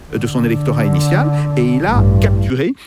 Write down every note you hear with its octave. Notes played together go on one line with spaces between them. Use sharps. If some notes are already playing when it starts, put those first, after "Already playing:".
D3
A1 G2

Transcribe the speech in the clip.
euh, de son électorat initial et il a capturé